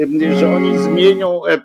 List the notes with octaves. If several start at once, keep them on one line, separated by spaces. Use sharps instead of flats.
F#3 A#3 C#4 G#4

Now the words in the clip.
że oni zmienią,